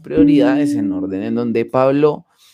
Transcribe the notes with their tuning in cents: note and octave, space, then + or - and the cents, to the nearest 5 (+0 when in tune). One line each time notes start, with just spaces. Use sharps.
D4 -25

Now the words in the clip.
prioridades en orden, en donde Pablo,